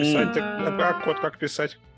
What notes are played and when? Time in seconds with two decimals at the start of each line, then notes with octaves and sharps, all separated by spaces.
0.18 A#3
0.39 G#3
0.59 G3
0.80 F4
1.00 G4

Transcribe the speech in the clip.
Писать так, а, а код как писать?